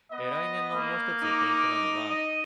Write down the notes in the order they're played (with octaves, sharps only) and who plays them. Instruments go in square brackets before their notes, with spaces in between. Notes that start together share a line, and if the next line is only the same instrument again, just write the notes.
[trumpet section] B3 D#5
[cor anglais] A#3
[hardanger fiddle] D#4 [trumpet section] D6
[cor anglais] D#5